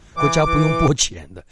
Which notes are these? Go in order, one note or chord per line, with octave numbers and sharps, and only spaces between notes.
E3 D6
E3